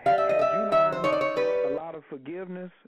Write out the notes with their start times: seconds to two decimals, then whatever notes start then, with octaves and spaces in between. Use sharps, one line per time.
0.06 G3 F5
0.18 E5
0.29 D#5
0.39 G3 E5
0.72 D#3 E5
0.92 C5
1.04 D#4 C#5
1.12 D5
1.21 C#5
1.36 G3 B4